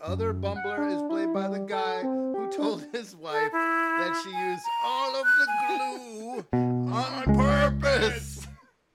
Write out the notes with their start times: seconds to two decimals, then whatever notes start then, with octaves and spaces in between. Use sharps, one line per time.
0.07 F#2
0.56 F#5
0.78 D4
1.09 E4
1.35 G3
1.72 A4
2.02 C4
2.34 G4
2.58 D4
3.31 A4
3.52 E4
4.34 G#5
4.64 A#5
5.24 F#6
5.47 G#5
6.53 B2
7.27 C#2 G#3